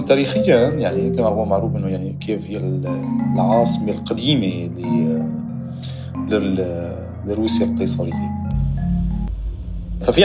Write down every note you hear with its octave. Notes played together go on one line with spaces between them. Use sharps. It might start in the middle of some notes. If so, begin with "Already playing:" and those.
Already playing: G3
C3 C5
C3 A#4
F3 G4
G#3
C#3
C#3
G#3
C#3
G#3 C4
A#3
C#3 G#3
A#3
F3 G#3
G#3
A#2
A#2
D#3 A#3
G3
C3
C3
G#3 C4
A#2
G#3
A#2
G#3 A#3
C#3
G#3
C#3
F3
G#3